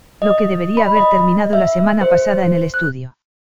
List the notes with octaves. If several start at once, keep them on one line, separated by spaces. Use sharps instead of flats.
D#5
B5
D#5
E5
C5
F#6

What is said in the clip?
lo que debería haber terminado la semana pasada en el estudio.